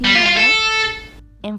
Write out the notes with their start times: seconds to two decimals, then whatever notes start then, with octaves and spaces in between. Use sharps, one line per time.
0.05 G3
0.15 F4
0.26 F4
0.37 A4